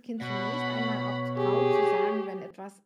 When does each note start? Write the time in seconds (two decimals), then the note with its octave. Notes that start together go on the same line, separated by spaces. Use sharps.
0.21 B2 C#5 F#5 B5
1.37 G4 G#4